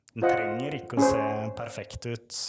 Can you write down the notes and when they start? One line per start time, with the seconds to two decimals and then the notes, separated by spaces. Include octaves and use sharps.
0.22 F4 C5 D#5 F#5
0.97 C#4 G#4 C5